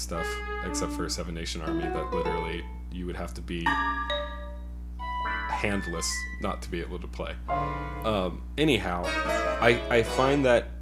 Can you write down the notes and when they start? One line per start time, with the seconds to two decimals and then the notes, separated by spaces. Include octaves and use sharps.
0.15 G#4
0.66 D4
1.67 E4
1.82 F#4
1.95 C5
2.12 B4
2.25 A4
3.66 C#4 A#5 D6 G#6
4.10 D5
4.99 E5 F#5 B5
5.25 A3 D4 E4
5.69 G5 A6
5.94 C6
6.10 B6
7.48 G#2 D3 B4 C#5 F5 C6
9.04 D#4 A#4 C#5
9.25 A3 E4 D#5
9.45 C4
9.59 C#3 E4
10.06 A#2 F#4 B4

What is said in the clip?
stuff except for Seven Nation Army. That literally you would have to be handless not to be able to play. Um, anyhow, I I find that